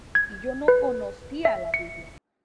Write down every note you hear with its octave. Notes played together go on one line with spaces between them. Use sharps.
G#6
B4
E5
C#7